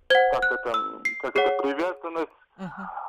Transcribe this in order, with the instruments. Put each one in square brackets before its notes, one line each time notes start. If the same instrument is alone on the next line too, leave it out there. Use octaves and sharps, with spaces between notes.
[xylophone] C5 F#5 G#6
F#6
E6
C7
G#4 C#5 F#5 C7